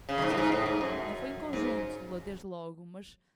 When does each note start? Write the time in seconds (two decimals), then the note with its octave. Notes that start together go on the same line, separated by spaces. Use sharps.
0.09 C#3
0.18 F#2
0.22 G#2
0.30 A2
0.37 G#2
0.52 A2
0.66 G#2
0.81 F#2
1.53 G#2